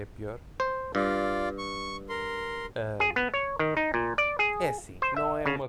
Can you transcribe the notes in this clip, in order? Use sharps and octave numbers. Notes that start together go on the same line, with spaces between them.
C5
G2 F4 D5
C#6
A#4 C6
G#4
B3
C#5
D#3
D#4
A#2
D5
G#4
C5
E5
C#3